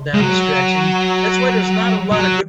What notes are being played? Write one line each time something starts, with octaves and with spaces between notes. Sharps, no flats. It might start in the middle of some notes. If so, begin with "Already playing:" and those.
G#3
F#3
F#3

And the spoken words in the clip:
down the stretch, and that's why there's not a lot of good